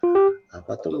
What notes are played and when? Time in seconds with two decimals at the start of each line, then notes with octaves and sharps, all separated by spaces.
0.03 F4
0.15 G4